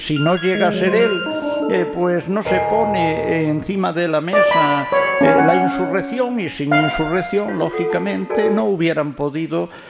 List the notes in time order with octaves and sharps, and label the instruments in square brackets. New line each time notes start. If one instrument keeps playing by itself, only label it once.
[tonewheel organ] F6
G#6
G#3
F#3
C5
F6
D#4
D4
A4
[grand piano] D#1 A#4 C7 [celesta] D#5 [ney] G#5
[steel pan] D5
B5
C#5
C#4
F#5
F5
[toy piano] F4 C#5
A4 F#5 D#6
A5
F#4 A4 A#4 D5 G#5 A5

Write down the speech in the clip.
Si no llega a ser él, eh, pues no se pone encima de la mesa eh, la insurrección y sin insurrección, lógicamente, no hubieran podido